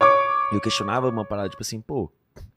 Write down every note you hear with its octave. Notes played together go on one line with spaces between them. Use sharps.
C#5 C#6 D6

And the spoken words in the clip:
Eu questionava uma parada, tipo assim, pô,